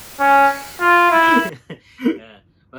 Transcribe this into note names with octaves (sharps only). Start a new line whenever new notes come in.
C#4
F4
E4